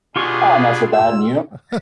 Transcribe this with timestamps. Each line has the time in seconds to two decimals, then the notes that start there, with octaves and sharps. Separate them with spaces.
0.16 B2 D4 F4 G4 G#4 C#6
0.92 E6